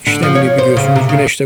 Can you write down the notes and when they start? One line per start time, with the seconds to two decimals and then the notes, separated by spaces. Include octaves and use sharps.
0.07 D3
0.23 F3
0.35 C#5
0.58 C5
0.77 C#3
0.96 C3
1.09 C#3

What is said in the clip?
işlemini biliyorsunuz güneşte